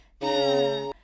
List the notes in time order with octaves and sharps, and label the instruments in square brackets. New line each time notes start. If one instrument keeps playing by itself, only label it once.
[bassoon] C#3 [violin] A#5